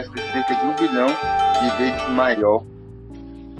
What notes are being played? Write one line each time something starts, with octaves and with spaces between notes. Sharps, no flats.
A4 G5
D4
A4
D4 G5
A4
E5
D4
A4 D5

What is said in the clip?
a ser cerca de um bilhão de vezes maior